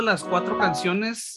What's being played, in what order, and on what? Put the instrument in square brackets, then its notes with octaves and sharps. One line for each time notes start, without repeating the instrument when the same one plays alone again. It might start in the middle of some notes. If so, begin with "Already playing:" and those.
Already playing: [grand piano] D#6
[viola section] F#3 A#3 D#4 F#4 B4
[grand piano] C#6
G#5
F#5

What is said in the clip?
las cuatro canciones